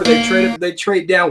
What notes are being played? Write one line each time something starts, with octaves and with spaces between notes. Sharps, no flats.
A#3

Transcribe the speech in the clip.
Do they trade it? Do they trade down?